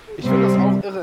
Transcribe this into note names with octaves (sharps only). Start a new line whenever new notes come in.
C3 G3 C4